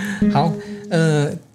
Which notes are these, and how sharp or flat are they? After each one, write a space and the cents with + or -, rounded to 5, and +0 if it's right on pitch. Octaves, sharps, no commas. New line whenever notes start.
G#3 -20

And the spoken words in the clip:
好，呃。